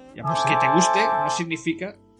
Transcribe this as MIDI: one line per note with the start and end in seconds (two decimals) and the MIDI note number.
0.24 1.37 69
0.24 1.37 72
0.24 1.37 76
0.24 1.37 80
0.24 1.37 86